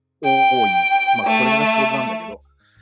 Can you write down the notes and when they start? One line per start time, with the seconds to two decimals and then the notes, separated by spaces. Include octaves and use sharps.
0.24 G5
1.26 A3